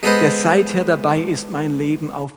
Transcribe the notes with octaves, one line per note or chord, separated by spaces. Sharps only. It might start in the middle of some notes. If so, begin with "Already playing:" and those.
G#3 B3 A4 B4 C5 D#5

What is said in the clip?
der seither dabei ist, mein Leben auf